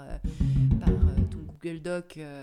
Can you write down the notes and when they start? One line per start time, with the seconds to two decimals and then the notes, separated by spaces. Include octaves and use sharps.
0.24 D#3
0.40 C#3
0.56 C3
0.71 A2
0.87 F#2
1.01 E2
1.17 F#2